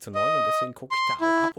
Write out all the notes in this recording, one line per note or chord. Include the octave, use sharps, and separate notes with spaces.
D#5
C6
E4